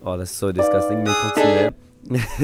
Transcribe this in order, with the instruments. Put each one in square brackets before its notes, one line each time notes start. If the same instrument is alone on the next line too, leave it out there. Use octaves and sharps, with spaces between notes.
[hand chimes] D#4 B4 F5 [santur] D5
[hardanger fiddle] G#4 D#6 [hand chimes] G#5 E6 F#6
[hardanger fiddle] D4 G#4 [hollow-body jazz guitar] D#4 A4 [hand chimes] B6